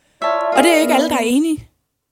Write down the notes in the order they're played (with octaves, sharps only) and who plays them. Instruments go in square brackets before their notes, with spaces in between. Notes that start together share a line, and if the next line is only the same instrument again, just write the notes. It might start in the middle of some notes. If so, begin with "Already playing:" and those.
[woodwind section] E4 F4 C#5 [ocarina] D5 [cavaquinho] E5 A5
[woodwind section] E4 A#4 F5 [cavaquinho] F4 G#4
[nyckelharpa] B3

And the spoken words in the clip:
Og det er ikke alle, der er enige,